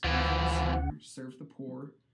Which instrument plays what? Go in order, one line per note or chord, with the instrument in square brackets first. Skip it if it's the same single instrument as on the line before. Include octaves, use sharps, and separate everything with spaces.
[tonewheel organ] D2 F#5 [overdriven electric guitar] E3 F3